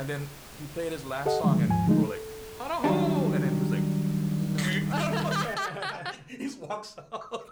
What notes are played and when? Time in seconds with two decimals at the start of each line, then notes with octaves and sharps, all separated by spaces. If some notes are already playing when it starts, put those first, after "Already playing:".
1.25 G4 A4 D#5 F#5
1.44 D3 D#3 F3 G3 G#3
1.68 D#2 G#2 F3 G#5
1.86 D3 F3 G#3 A3 D#4
2.07 A4
2.84 D#3 F#3 G3 D4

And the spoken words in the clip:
And then he played his last song, and people were like, "Hana ho!" And then he was like, no. he just walks out.